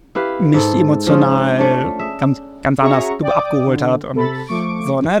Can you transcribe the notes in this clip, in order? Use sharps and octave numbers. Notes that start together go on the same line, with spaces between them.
E4 G4 B4 F5
G#2 A4
F3 C#4 F4 G#4
A3 C#4 D4
G#4 E5
C#4 F#4 G#4 E5 A#5 C#6
D5 G5 D6 D#6
D3
C3 A4 B5 A6
F3 A3 C#6 D6 D7